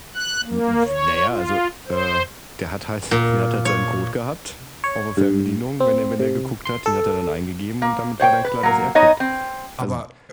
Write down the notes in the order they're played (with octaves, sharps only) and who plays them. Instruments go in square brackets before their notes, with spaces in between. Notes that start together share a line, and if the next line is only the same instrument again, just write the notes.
[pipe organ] F#6
A#3
C#5
F4
C5
[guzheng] A#2
C#5
[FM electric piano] C#5
G2
C4
C3
C6
A4
[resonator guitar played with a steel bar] A#3
C5 C#5 F#5 G5
B4
F#3 A#3
B3 D#4 C#5 D#5
C4